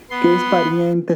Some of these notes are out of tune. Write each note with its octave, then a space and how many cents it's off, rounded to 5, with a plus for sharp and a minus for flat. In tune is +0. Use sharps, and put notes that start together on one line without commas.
B3 +0 C6 +0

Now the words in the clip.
que es pariente,